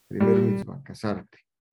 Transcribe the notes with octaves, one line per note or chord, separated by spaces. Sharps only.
G3